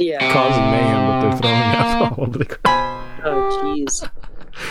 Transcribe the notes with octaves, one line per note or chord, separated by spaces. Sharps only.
C3
A#3
B2 C5 G#5 B5
G4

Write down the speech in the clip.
Yeah. causing mayhem, but they're throwing up all over the ground. Oh jeez.